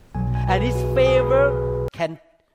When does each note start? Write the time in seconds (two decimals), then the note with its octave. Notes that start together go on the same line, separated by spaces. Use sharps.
0.15 B1 B2 F#3 G#5
0.35 G#5
0.49 B4
0.55 G#4
0.75 F#4
0.96 G#4
1.06 G#4
1.16 B4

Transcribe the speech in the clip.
And His favor can